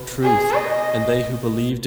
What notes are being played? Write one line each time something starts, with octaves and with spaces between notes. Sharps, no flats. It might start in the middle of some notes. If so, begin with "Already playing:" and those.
G#4
D#5